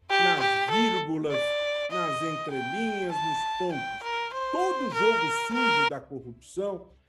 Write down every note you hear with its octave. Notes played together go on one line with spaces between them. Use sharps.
G4
G4
A4
D5
D#5
G5
A5
G5
A#4
C5
A#4
A#4